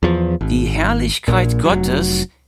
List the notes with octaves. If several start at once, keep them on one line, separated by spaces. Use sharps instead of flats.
E2 F3
G#1
A#1 A#2
F1 F#3